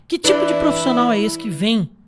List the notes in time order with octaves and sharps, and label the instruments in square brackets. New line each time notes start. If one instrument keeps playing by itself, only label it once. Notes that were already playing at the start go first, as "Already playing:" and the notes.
[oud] E3 D4 [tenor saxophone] E4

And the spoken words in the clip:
Que tipo de profissional é esse que vem